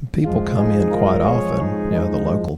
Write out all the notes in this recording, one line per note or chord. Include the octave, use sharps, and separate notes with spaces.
F2 F3 G#3 F4
D#4 G#4
F4 A#4
G#4 C#5
D#4 G#4
D#4